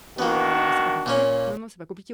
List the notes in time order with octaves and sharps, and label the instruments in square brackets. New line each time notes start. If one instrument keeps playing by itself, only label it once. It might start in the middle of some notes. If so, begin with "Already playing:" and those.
[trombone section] D#3 D4 F#4 [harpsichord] A#3 B3
[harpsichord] A#2 A#3 C#4